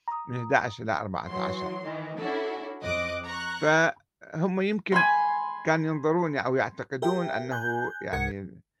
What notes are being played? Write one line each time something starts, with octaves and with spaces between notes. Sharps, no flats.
A#5 D#6
E3 F#3 C6
D#3 E3
C#4 D4 E4 F#4 A4
F2 D#5 D6 F#6
A#5 C#6 F#6
G#5 B5 C6
G4 A#4 E5 G5
G#5 F#6 G6
C2 A#4 F#5 G#6 C#7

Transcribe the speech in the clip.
من 11 إلى 14 فهم يمكن كان ينظرون أو يعتقدون أنه يعني